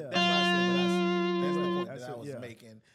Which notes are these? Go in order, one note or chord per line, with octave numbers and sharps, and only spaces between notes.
F#3 F4